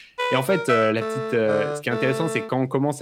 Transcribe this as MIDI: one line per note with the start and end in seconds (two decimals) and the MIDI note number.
0.19 0.41 71
0.49 0.64 70
0.69 0.89 76
1.01 1.40 57
1.47 1.76 50
1.91 2.47 57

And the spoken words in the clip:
Et en fait, euh, la petite, euh, ce qui est intéressant, c'est quand on commence